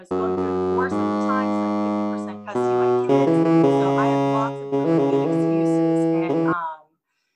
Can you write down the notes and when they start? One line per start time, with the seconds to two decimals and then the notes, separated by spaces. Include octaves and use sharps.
0.11 F#2
0.37 F#2
0.91 G#2
2.55 B2
3.09 C#3
3.27 E3
3.45 E3
3.64 C#3
4.72 C#3
4.85 E3
4.99 C#3
5.12 C#3
5.26 E3
6.29 C#3
6.34 E3